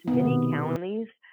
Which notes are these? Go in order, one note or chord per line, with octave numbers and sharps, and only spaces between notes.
B3
C3
D#3
B2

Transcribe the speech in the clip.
Many counties